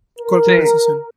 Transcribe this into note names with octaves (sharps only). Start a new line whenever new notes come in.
A#4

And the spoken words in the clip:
¿Cuál Sí. conversación?